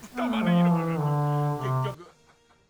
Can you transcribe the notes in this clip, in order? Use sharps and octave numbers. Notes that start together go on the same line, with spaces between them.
B3
A3
F3
E3
D3
C3